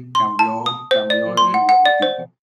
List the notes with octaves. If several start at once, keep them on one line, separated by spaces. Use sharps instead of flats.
C6
A5
D#6
C5
D5
C6
F#5
F#5
D5
C5